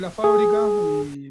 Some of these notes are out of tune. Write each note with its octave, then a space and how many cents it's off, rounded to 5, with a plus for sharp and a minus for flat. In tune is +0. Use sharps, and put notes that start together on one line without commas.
G#4 +5